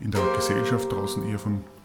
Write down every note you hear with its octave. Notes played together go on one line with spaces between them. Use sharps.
A#3 G4 A#4 C5